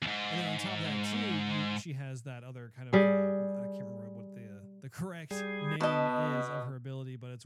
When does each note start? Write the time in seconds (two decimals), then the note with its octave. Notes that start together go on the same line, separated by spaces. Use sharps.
0.02 E2 G#2
2.93 G3 G#4
5.31 G3 G#4
5.80 B2 B3 D#5 A5